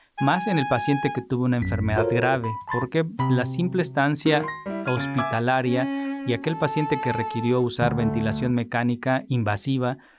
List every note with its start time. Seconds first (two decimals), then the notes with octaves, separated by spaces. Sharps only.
0.18 G#5
1.62 A#1 F#2 B6
1.96 F4 F#4 A4 A#4 C5 C#5
2.44 B5
2.68 A5 B5 C6 A6
3.19 C3 B5
4.26 D#3
4.44 C6 A#6
4.66 G3 E4
4.86 F6 G#6 D#7
4.97 C#3 A6
5.18 E5 G#5 D6 E6 G#6
5.65 C#4
6.48 A4
7.81 D2
7.99 A3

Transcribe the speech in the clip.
más en el paciente que tuvo una enfermedad grave, porque la simple estancia hospitalaria y aquel paciente que requirió usar ventilación mecánica invasiva,